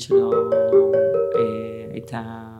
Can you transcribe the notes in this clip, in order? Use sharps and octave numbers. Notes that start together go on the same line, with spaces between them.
G4
A#4
C#5
G4
C#5
A#4
A#4